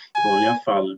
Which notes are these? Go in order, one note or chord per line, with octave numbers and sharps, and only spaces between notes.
G#5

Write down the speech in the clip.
i vanliga fall